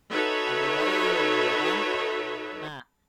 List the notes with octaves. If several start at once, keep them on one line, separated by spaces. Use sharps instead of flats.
D#4 F#4 A4 B4 C#5 E5